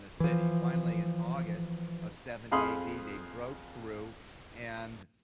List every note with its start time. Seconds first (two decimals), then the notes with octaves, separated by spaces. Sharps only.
0.20 E3 F3
2.52 F2 G#4 F5 B5 C6 D#6